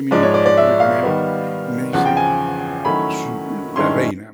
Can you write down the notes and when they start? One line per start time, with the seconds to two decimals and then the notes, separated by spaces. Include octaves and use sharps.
0.11 G#2 F3 G#3 D5
0.23 C#5
0.34 D5
0.46 D5
0.57 E5
0.80 F5
1.03 D#3 G3 B3
1.93 E2 C#3 F3 F#5
2.05 G5
2.17 G#5
2.85 D#3 F#3 A3 C#4 E4 B5
3.76 G2 D#3 G#3 C#4 E4 C6